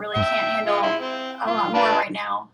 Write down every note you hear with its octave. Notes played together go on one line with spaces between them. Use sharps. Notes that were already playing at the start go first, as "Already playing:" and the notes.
E5 G5
G#3 F4
E4 C6
C4
F4
D4 F4 B4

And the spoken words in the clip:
really can't handle a lot more right now.